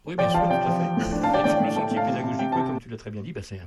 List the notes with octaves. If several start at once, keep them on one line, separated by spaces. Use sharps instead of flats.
F3 D5 G5
F3 F5 A5
C3 D5 G5
F3
F3
A2
D4
F5 A5
D4 D5 G5
A2 D5 G5
A2
A3 A5
A2
F5 A5
C3
C3
C3 G5
C3 A5